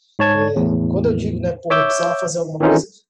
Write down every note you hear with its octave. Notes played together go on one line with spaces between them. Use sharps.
G#2 C#5 A5 G#6
E2 A2
C#5 E5 D6 E6 G6
D#3 E3 C4 C#4 D#4 F4